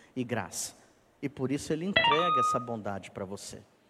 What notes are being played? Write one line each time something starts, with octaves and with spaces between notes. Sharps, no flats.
E5
A#5
D6
D#6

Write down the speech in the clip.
e graça. E por isso ele entrega essa bondade para você.